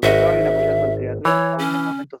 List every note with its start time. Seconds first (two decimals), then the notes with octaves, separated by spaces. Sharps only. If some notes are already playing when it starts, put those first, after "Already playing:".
0.03 G#1 F#4 D#5 E5
1.25 E3 C#5
1.59 C#4